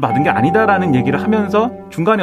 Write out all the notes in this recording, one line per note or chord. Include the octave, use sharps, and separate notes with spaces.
F#2 G3 G5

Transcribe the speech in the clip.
받은 게 아니다라는 얘기를 하면서 중간에